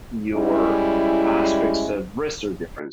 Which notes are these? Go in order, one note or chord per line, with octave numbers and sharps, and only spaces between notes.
G3 G#3 C#4 E4